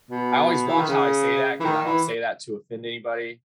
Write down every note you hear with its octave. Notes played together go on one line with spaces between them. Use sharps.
B2
E3
D#3
C#3
E3
D#3
E3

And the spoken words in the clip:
I always watch how I say that because I don't say that to offend anybody